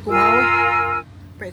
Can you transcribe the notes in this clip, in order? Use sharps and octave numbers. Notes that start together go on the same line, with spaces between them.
F4 A#4 G#5 E6